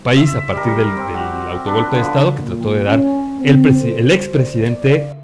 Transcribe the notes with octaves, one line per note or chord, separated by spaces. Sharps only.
E5
G3 A#4
C4
F#4 G4
D4 B4
D3 F3
A#2
C#4
C4
C5
D5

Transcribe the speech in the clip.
país a partir del, autogolpe de Estado que trató de dar el, el expresidente